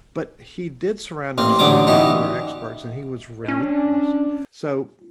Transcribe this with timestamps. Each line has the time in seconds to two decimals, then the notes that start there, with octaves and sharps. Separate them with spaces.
1.38 A1 A#3 C4
1.59 A1 D3 F#3 G5 D6 D#6
1.87 B2 E3 D#4 G4
3.48 C#4 D4